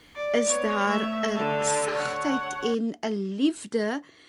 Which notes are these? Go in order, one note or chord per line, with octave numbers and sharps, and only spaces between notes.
D5
B3 C#5
A3 E5
D3 A4
C#5 F#5